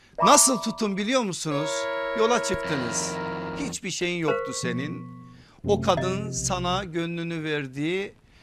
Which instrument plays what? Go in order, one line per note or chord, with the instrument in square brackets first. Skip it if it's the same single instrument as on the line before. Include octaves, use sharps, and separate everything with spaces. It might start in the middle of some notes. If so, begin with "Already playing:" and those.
[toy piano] D5 E5 A#5 B5 D6
[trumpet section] E4 A#4 [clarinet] C#5
[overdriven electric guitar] F2 D#3
[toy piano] A#4 C5 [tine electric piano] C#6 B6
[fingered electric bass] B2 F3 B3
[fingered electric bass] F#1 [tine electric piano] F#2 C3 A3
[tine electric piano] C3 F3 [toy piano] D#5
[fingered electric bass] B1